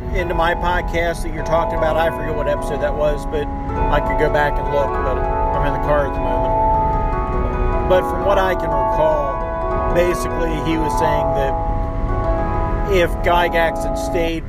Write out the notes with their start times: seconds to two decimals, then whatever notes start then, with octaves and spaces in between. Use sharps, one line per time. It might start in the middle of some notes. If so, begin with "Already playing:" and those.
Already playing: B2 A3
0.18 D3 G#3 B3 B4
1.37 B2 A3 C#4 B4
1.57 B4
1.77 C#5
1.97 B4
2.57 C#3 G#3 C#4
3.69 A4
3.76 B2 F#3 A3 B4
4.06 C#5
4.28 A4
4.36 B4
4.66 B4
4.80 E4
4.88 F#4
4.94 C#3 F#3 B3 G#4
5.24 A4
5.54 C#5
5.84 B4
6.14 D3 A3 C#4 B4
6.44 A4
6.74 G#4
6.93 G#4
7.12 F#4
7.32 B2 F#3 B3 C#5
7.53 B4
7.72 E4
7.92 C#4
8.22 D4
8.52 D3 A3 C#4
8.71 C#5
8.92 B4
9.11 C#5
9.41 B4
9.61 F#4
9.71 B2 F#3 B3 G#4
9.90 B4
10.10 C#5
10.31 B4
10.50 B4
10.70 A4
10.90 E3 A3 C#4 G#4
12.08 A2 G#3 C#4 F#4
12.24 E4
12.38 G#4
12.54 G#4
13.27 C#3 G#3 B3 E4